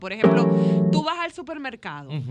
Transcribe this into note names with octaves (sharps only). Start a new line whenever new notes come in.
E3 F#3 A3 C#4 G4 A#4